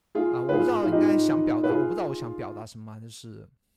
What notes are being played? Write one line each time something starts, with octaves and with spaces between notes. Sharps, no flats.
F4 G#4
B4
F4 G#4
F4
D#4 G4
B4
F4 G#4